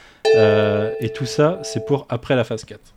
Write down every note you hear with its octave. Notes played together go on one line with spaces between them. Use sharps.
A4 E5 G5